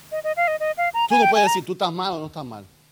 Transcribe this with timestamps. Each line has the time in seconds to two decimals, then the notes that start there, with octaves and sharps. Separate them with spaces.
0.12 D#5
0.24 D#5
0.37 F5
0.48 D#5
0.60 D#5
0.78 F5
0.94 A#5
1.10 G#5
1.23 G5
1.35 G#5
1.47 A#5